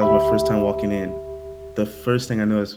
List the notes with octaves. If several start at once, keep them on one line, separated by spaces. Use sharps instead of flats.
D2 G4 E5 B5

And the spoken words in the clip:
was my first time walking in. The first thing I noticed